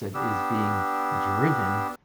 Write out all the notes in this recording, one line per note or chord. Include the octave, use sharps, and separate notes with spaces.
B3 D4 G4 E6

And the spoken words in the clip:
that is being driven,